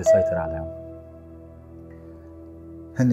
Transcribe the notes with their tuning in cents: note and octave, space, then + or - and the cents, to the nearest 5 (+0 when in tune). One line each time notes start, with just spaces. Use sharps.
E5 -30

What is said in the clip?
يسيطر عليهم. هن